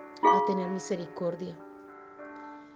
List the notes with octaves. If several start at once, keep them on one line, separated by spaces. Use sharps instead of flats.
E4 F#4 G#4 F5 A5 C#6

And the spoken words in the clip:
a tener misericordia.